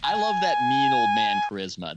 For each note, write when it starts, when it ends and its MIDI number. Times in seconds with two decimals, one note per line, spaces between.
0.04 1.47 80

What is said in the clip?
I love that mean old man charisma.